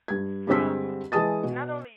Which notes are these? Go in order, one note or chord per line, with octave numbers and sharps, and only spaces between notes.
G2 G#6
G2 D3 G#3 C4 E6 B6
E3 G#3 A5 D#6 A6
B2